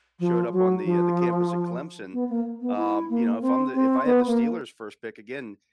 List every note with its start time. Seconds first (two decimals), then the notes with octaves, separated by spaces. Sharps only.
0.19 F3
0.52 F#3
0.84 F3
2.12 B3
2.29 A#3
2.60 B3
2.76 E4
3.09 A#3
3.41 C4
3.74 C4
4.05 B3
4.26 A#3